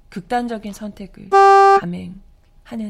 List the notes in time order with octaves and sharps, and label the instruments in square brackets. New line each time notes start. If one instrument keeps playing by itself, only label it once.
[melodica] G4